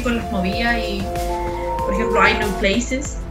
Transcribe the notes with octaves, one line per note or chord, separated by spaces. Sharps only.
F4 F5
C5
C5
F4
C5
F4 F5
F4
A5
C5
A#5
C5
A#4 C6
F#4 A#5
F#4 A5
F#4 F5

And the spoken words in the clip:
con las movidas y, por ejemplo, I Know Places,